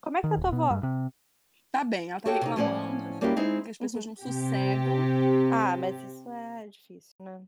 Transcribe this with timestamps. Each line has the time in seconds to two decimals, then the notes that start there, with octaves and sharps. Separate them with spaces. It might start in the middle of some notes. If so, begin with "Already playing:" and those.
0.24 D#3
0.37 D#1
0.52 B2
0.70 G2
0.83 C3
2.26 F#4 G4 A4 C#5 G5
2.41 C3 D#4
2.56 A2 F3 C#4 C#5 D5 F#5
3.21 G3 A#3 C#4 E4 F#4 G4
3.36 G#3 C4 D#4 E4
4.22 C3 G4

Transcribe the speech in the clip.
Como é que tá tua avó? Tá bem, ela tá reclamando que as pessoas uhum. não sossegam. Ah, mas isso é difícil, né?